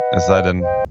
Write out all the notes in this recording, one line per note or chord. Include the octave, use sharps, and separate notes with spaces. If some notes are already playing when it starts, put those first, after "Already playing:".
Already playing: B4 D#5 F#5
C5 D#5 G5